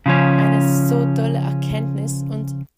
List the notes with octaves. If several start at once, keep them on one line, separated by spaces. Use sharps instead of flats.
C#3 F3 C#4